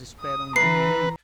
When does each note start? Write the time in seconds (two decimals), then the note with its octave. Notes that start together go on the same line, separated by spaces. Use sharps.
0.20 D#6
0.56 E3 B4 A#5 C7